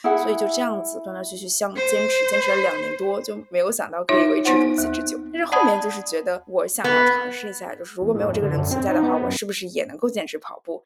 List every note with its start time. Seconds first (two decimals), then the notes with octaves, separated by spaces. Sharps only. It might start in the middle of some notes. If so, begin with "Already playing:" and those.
0.04 E4 G#4 E5 F#5
1.76 C5
4.09 D#4 F4 C#5 E5
4.45 B3 D#4 C5 F#5
4.78 D#2
5.52 D5 F#5 A5 B5 D#6 G#6
6.84 B3
8.02 E2
8.15 A2
8.29 F2
8.42 D3
8.57 F#2
8.71 C4
8.88 D#4
9.03 B3
9.22 F#2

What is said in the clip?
所以就这样子断断续续相坚持，坚持了两年多，就没有想到可以维持如此之久。但是后面就是觉得，我想要尝试一下，就是如果没有这个人存在的话，我是不是也能够坚持跑步？